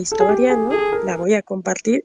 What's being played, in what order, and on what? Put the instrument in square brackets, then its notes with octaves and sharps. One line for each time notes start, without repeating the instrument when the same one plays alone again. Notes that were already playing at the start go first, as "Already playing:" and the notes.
[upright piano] A4
G#4
G4
G#4
[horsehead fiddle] G#4 [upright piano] A4
[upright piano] A#4